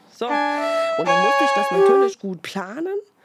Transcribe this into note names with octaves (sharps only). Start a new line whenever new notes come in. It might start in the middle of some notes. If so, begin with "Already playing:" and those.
D4 G#5
E5
C#5 G#5
G4